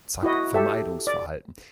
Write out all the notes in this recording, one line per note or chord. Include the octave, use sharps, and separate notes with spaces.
E4 F#4 D#5
G4 A4 E5
D5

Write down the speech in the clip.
Zack, Vermeidungsverhalten.